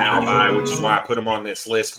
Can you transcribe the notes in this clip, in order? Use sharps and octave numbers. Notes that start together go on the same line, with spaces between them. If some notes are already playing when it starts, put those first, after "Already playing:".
Already playing: B2
A#3 C#4
C#3 B4
G#3 B3
D#3